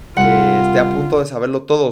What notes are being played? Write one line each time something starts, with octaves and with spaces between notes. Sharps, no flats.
C2 F4 F#5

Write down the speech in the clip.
que esté a punto de saberlo todo.